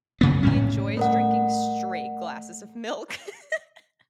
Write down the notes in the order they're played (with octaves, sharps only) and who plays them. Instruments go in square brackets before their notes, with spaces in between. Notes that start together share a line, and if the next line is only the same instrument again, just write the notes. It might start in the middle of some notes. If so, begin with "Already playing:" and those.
[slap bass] F#2 C#3 B3
A2 G3 C#4
[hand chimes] A3 A#4 F#5